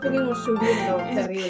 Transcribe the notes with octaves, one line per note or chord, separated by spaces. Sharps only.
A#2 F3 A3 C4 G6
F6
D#6
D6
A5
A#2 F3 A3 C4 A#5
G5
F5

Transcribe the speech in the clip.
pudimos subirlo. Es Terrible,